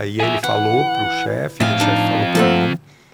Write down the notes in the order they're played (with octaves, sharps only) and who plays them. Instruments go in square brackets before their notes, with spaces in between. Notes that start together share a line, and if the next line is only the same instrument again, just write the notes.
[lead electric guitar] G#4 E5
[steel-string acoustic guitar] E3 [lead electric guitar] F#5
[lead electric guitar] F2 F5 [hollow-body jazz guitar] A2 [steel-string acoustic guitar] E5 G#5
[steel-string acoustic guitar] D4 D#4
[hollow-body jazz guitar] F3 A3 C4 [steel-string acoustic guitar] A#3 A4 F#5